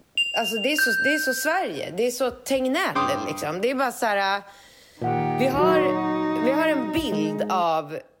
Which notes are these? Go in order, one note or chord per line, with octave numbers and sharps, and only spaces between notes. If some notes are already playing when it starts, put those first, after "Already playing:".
F7
G6
G2 G5 C6 D6 D#6
A#2 D#3 G4 F#5
F#3 D#4 F#4
G#3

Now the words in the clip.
Alltså det är, så, det är så Sverige, det är så Tegnell liksom. Det är bara så här... eh, vi har, vi har en bild av,